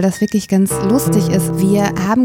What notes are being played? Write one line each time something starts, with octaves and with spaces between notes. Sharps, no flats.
A#6
C2
E3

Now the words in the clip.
das wirklich ganz lustig ist. Wir haben